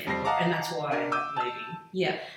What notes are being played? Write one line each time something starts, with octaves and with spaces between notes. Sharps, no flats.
F2 G3 C5 A#6 C7
D#5 F5 F#5 A5 A#5 D6
D4 A#4
D6 E6 G6 D#7
A5 E6